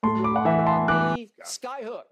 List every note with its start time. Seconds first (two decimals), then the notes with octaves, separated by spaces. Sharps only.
0.03 A2 A5 C6
0.24 B5 D6
0.36 F#5
0.45 E3 E5
0.67 A5 C6
0.88 E3 D6 F#6